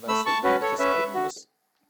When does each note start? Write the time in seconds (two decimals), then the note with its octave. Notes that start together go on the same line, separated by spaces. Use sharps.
0.08 A3 B5 E6
0.26 A5 C#6
0.44 C#4 F#4 B4
0.61 A4 C#5
0.79 C#4 B4 E5
1.15 F#4